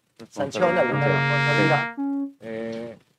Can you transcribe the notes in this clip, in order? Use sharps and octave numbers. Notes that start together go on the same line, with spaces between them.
A#3
C#3 A#3
C#4